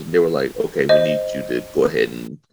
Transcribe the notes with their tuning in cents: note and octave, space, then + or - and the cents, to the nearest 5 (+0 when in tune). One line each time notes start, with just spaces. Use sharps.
C5 +0 D#5 +0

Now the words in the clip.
and they were like, okay, we need you to go ahead and